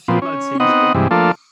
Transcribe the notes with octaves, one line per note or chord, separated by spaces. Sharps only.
A#2 F3 B3 C4
C#4
B3 C4 D#4 D#5 F#5
G2 C3 E3 G#3
F3 A3 A#3 D4 F4 A4